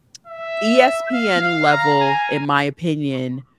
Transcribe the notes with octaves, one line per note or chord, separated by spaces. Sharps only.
E5
F5
F5
A#5
G#5